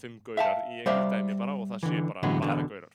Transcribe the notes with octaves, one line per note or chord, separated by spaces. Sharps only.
E5 F5 A5
G3 C5 D5 E5 F5
D3 E3
A2 D3 E3 F#3 G#3 B3
E2 B2 D3